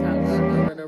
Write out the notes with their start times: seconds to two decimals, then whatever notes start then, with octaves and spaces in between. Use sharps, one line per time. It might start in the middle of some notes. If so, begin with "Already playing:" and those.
Already playing: E2 E3 G3 A#3 C#4
0.28 G4